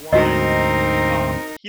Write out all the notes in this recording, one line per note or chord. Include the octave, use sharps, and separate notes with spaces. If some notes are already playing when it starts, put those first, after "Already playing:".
D2 G#2 C4 D#4 F#4 A#4 D#5